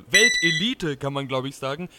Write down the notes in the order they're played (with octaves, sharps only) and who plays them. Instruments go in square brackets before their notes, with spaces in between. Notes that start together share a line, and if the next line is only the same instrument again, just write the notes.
[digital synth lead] B6